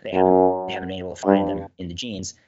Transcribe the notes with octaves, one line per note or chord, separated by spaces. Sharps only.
F#2
G2